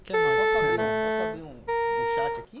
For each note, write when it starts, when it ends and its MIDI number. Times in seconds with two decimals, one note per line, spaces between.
0.14 0.76 69
0.78 1.32 57
1.68 2.42 70